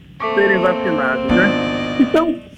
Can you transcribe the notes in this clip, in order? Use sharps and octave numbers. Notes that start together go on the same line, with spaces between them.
A3 A#3 C4 C#6 D6 B6
G#1 B3 D4 F4 D5 D#5